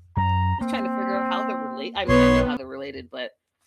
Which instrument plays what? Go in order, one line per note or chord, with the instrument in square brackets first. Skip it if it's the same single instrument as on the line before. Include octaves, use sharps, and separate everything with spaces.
[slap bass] F#2 [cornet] A#5
[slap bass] A#3 [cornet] C4
[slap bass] B1 [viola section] B3 [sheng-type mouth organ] C#5 C6